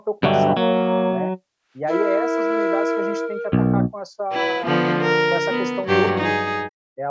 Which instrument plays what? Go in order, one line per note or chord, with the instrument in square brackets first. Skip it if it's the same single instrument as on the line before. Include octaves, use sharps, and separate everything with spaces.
[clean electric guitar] G2 D3 F#3 [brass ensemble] B2 E5 G5
[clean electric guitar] F#3 [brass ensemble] A#3 C#5
[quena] E4 [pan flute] A#4
[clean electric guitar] B1
[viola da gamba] E4 B4
D3 F3 B3
A#4
B3
G2 F#3 G4
D#4 G#4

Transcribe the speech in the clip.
preocupação, né? E aí é essas unidades que a gente tem que atacar com essa com essa questão do link, é